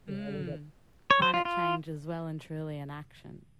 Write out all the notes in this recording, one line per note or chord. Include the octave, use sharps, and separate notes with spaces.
C#5
C5
F4
F4